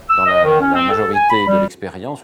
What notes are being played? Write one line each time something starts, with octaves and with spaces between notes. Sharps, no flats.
E6
D#5
D#3
C#4
C4
A4
G#5
B5
G3